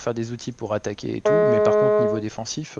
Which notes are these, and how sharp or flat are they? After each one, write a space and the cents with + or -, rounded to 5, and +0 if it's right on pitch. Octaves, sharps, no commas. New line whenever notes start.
G#3 +25